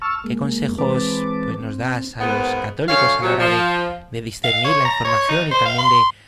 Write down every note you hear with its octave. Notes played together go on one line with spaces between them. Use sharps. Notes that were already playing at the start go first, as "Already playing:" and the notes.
A5 C#6 E6 F6
G#3 A#3
E3 G#3 C4 B4 A5 D6
C4
G#2 A#3 B3
F#2 D3 C#4 C#5 F5
C3 F3 F#3
F3
F5
C#5
A#5
C#5
D#4
C5
F5
C6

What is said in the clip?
¿Qué consejos pues nos das a los católicos a la hora de, de discernir la información y también de,